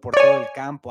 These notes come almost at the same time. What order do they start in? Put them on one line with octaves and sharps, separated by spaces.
D5 C#5 G#5